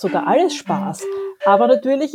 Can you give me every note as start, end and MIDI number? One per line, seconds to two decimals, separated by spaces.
0.06 0.55 62
0.65 0.87 55
1.00 1.27 67
1.41 1.76 74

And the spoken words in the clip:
sogar alles Spaß. Aber natürlich,